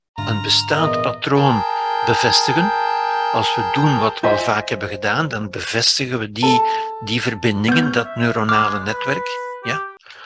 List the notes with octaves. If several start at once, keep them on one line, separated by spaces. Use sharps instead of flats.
G#2 D3 D4 F4 A#5
E2 A#2 D#5
G#4 A#4 G5 A5 G6
C5 D#5 E5 G#5
A4 A5
B3 C#4 G6
E5
G#3 D6 F6
B4
G4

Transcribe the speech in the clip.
een bestaand patroon bevestigen. Als we doen wat we al vaak hebben gedaan, dan bevestigen we die, die verbindingen, dat neuronale netwerk. Ja?